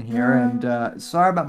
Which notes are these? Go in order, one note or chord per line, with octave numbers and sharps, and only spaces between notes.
A#3
B3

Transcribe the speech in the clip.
here, and uh, sorry about